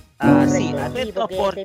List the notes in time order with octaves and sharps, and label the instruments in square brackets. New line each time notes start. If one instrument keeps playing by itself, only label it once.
[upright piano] G#2 B2 D3 D4